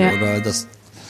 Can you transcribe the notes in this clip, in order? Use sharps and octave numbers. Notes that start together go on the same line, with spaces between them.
A#3 C5 D#5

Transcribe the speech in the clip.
Ja. Oder dass,